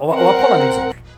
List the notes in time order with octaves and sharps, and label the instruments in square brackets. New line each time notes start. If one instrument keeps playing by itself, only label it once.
[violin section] C4 A#4 F#5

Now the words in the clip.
on va, on va prendre un exemple.